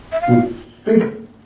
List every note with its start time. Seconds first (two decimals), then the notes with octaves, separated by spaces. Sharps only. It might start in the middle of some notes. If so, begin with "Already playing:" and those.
0.12 E5
0.21 F5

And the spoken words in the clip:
with big